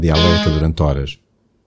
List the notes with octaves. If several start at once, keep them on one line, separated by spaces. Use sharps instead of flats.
G#3